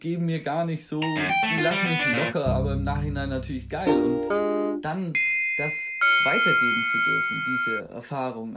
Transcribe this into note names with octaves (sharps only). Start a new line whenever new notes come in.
A#5
F#2
G5
A3
F4
G3
B3
D4
A#2
C2 G2
D4 F4 G4 A#4
G#3
C7 D#7
F6 C#7